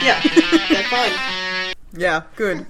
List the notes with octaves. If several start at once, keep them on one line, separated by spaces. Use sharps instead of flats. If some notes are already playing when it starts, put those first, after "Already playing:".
F3
E3
E3
E3
F3
G3
F#3
A#3
B3
C#4
D4
C4
F#3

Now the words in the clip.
yeah, they're fine. Yeah, good.